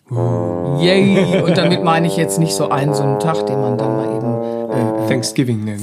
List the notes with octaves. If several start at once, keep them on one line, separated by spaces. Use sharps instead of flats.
F2
F2
G2
G#2
G#2
A2
A#2
A2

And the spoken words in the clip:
Uh. Yay! Und damit meine ich jetzt nicht so einen so einen Tag, den man dann mal eben äh, äh Thanksgiving nennt.